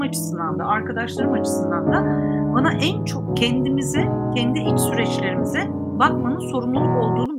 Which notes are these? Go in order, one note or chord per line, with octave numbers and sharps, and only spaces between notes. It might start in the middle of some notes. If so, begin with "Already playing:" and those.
Already playing: G#2 E3 B3 D4
F#2 D3 F#3
G#2 F#3 C#4 G#4
D2 D3 G#3 D4
A2 E3 B3 E4 G#4
D2 C#3 F#3 B3
B1 B2 G#3
E2 B2 F#3 C#4 G#4
F#2 D3 G#3 D4
E2 B2 G#3 B3 F#4
E1 E2 B2 F#3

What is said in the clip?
açısından da, arkadaşlarım açısından da bana en çok kendimize, kendi iç süreçlerimize bakmanın sorumluluk olduğunu